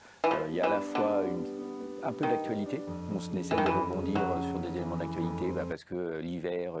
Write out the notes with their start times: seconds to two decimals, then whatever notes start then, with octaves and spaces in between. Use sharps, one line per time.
0.24 E3
0.31 F3 G3
0.53 B3
0.63 E3
0.74 D4
0.95 D3 B3
1.17 G3
1.38 B3
1.59 B3
1.81 B3
2.02 G3
2.23 D#3 G3
2.44 G3
2.66 D4
2.87 F2
3.08 F2
3.30 C#3
3.51 F2 E3
3.58 D#3
3.66 E3
3.72 F2
3.93 C#3
4.15 F2 F#3
4.36 C#3
4.58 C#3
4.79 E3
5.00 E3
5.21 F2
5.43 C4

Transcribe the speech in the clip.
il y a à la fois un peu d'actualité, on essaie de rebondir sur des éléments d'actualité bah, parce que l'hiver,